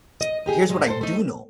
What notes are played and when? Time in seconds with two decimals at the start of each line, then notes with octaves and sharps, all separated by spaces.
0.21 D#5
0.46 D#4 G4 G#4
0.69 G2 G#3
0.88 A4 C5
1.01 A3 D#4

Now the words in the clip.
here's what I do know.